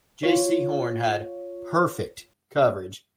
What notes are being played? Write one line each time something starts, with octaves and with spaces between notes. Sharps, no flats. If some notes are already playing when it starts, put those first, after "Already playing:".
F4 C#5